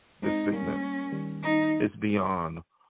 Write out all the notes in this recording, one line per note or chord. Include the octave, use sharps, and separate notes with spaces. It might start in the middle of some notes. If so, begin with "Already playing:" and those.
G#3 C4 D#4
G3 A#3 C#4
D#3 G3
D#4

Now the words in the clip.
this sickness. It's beyond